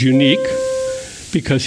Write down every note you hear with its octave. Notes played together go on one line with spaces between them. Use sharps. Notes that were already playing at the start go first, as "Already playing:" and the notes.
C5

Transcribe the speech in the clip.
unique because